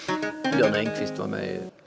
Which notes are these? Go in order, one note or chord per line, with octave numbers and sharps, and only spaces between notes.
F#3 D#4
G#3
D#4
C4
D#3 A#3 C#4
G#3 C4
D#3 G#3
G#3
C4
F#3
F#3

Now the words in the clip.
Björn Engqvist var med.